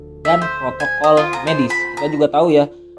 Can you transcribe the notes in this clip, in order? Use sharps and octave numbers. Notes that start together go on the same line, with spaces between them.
E5
C5
G#5
D#5
F4
A#5
C5
B5
A#5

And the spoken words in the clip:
dan protokol medis. Kita juga tahu ya,